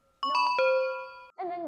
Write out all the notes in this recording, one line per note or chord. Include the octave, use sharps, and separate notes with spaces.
C#6
B5
B5
C5